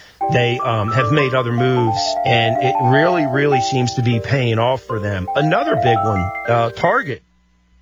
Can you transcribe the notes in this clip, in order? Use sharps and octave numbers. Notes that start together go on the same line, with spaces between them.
E4 G4 D5 G5
D6
E6
D4 A4 D5 D6
C6
C6
F5
D4 A4 C5 A5
G5
F5
E5
F5
G5
F5
E5
D4 G4 D5 F5
G5
A5
G5
E5
F5
E5
E4 G4 D5
G5
G4 A#4 D5
D4 A4 C5 C6
G5
F5
F5
E4 A4 D5 E5
F5
G5
E6
D6
C7
C7
G4 A#4 D5 G6
C7
A#6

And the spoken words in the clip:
they um, have made other moves, and it really, really seems to be paying off for them. Another big one, uh, Target